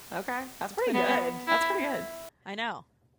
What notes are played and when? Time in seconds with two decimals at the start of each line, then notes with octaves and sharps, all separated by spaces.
0.94 B3
1.48 E4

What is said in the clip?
Okay. That's pretty a bit. good. That's pretty good. I know.